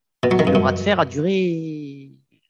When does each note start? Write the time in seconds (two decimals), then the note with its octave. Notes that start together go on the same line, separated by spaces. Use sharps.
0.23 B2
0.31 F#3
0.39 D#3
0.47 G2
0.55 F#2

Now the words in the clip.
et le bras de fer a duré